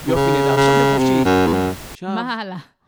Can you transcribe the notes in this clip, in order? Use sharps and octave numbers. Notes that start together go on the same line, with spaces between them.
C3
C#3
C#3
C3
F#2
E2
F#2